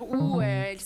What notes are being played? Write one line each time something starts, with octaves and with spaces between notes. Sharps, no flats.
C4
D#3
G3
F3
C3